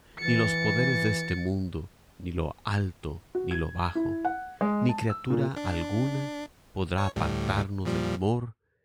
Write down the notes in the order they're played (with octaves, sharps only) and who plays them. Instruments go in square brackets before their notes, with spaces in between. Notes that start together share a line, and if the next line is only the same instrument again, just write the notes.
[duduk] E3 [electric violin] A6 C#7
[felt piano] F#4
G#6
E4
F#5
G#3
A5
E6
A#2
[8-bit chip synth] D4
C#5
D2 A2 G3
A#2 F3 G3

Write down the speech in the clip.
ni los poderes de este mundo, ni lo alto ni lo bajo, ni criatura alguna podrá apartarnos del amor